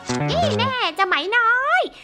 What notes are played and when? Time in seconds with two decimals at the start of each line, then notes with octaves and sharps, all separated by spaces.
0.09 B2
0.20 D3
0.31 E2
0.42 G#2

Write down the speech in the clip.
นี่แน่จะไหมน้อย